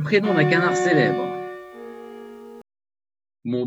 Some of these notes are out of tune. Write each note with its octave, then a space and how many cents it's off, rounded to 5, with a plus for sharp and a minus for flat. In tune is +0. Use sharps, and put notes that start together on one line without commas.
F#4 -25 D5 -5
A#3 +0 G#4 +0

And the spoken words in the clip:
prénom d'un canard célèbre. Mon